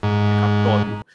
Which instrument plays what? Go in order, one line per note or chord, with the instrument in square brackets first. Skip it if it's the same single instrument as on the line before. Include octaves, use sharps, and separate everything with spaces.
[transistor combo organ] G#2